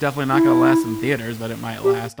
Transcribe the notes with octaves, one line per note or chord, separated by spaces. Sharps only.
E4
G4